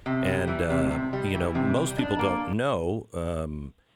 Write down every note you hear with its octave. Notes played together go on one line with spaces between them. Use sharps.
C3
G3
E3
C3
C3
G3
E3
C3
G3
D4
A#3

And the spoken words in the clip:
And uh, mm. you know, most people don't know um,